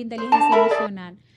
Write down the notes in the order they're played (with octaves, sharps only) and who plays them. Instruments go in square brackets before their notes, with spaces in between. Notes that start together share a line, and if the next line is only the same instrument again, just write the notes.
[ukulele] C5
D4 A5 A#5
A4 A#4 E5 B5
G#4 D5 E5